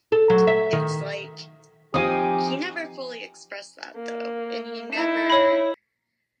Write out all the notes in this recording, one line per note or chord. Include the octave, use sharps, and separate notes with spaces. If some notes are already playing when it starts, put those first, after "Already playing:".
A4
F#3
E5
D#3
F3 C4 D#4 G4 G#5 D6 D#6
A#3
D#4 E4 E7
C#5 B5